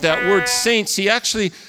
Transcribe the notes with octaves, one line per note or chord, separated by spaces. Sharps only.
B3